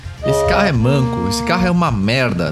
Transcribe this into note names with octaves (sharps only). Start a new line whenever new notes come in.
C#3 D#5
A#3